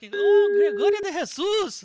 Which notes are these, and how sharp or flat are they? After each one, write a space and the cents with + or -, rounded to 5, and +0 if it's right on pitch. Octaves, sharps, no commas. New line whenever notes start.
G#4 -30